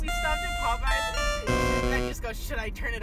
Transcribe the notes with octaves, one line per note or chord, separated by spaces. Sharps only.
F5
E5 A5
D5 F6
A#1 B2 C5
B2